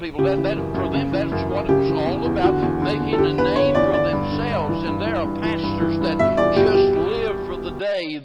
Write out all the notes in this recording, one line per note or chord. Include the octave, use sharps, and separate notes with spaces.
C#3 G4
E3
F#2
F#2
C#3
E3
F#2
F#2
C#3 G4
E3
E2
E2
D3 F#4
E2
D3
E2
A4
D3 G4
E2 B4
D3 C#5
E2 D5
D3 D5
G2
D3
G2
E3
G2
E3
G2
E3
G2
E3
G2
B2 E5
E2 D5
B2 G4
G4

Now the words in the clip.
people that, that for them that's what it was all about, making a name for themselves. And there are pastors that just live for the day